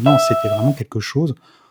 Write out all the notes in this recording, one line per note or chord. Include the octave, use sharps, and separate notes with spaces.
E5